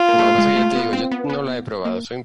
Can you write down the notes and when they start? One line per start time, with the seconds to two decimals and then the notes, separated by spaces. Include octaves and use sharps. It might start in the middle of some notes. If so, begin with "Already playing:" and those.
Already playing: F4
0.09 A#3
0.19 A3
0.38 G#3
0.56 A3
0.75 B3
0.93 C4
1.11 B3
1.29 B3
1.85 A#3